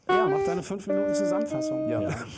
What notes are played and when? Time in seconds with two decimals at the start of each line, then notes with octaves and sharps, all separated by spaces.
0.09 F#4
0.28 G4
0.90 D4
1.51 D#4